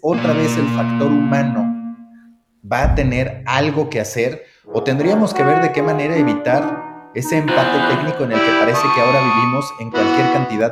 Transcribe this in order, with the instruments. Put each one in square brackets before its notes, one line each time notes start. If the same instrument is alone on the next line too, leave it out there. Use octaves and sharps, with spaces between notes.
[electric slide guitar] A#3 D5
[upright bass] G#2 C3
[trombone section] G#2 E3
D#3 F#3 A3 A#3 C4 D4
F#4
F4 G#4
D4
B2 E3 D4 D#4
[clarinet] D#4
[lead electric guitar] E2 B4 [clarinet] F4 [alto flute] C5
[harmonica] E4 G4 D5
A5 C#6 D#6
E3 B3 F#4